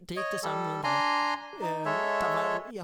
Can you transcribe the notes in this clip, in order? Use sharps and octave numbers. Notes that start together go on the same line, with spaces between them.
C#5 D#5
G3 A4
D4 G#5 A#5 C6
D#4
G#3 A4 C#5 E5